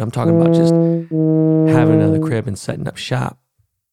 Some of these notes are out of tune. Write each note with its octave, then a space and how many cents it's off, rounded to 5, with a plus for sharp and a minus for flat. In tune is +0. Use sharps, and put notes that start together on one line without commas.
E3 +20
D#3 +25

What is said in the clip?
I'm talking about just having another crib and setting up shop,